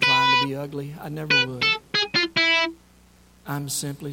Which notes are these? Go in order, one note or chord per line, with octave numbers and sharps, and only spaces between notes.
B4
B4
A4
G#4
F4
E4